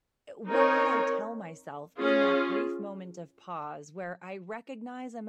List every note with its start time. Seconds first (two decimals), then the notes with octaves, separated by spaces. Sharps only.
0.47 C4 D#4 A#4 C#5
1.99 C#4 F4 G#4